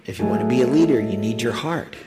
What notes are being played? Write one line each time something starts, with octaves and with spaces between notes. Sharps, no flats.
F#3 G#3 A3 E4 F#4 G#4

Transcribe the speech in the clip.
If you want to be a leader, you need your heart.